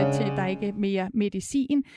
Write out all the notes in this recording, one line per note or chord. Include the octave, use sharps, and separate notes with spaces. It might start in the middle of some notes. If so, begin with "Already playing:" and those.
Already playing: C#3 G#3 D4 F#5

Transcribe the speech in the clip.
Øh, til der er ikke mere medicin.